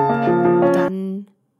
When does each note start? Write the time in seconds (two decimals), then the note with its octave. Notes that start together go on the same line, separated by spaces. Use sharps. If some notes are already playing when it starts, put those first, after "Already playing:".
Already playing: C#3 A5
0.09 A#3
0.27 F3
0.45 F3
0.62 C#4